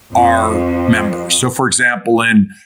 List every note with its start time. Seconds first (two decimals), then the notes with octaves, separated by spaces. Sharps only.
0.13 F2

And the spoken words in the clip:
our members. So, for example, in